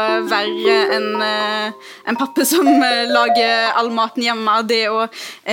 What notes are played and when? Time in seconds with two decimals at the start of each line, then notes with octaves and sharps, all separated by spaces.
0.08 F4
0.27 D4
0.46 F4
0.65 G4
0.89 C5
1.15 A#5
1.40 C6
2.16 A#5
2.66 F5
2.91 C5
3.09 D5
3.29 F5
3.47 G5
3.66 C6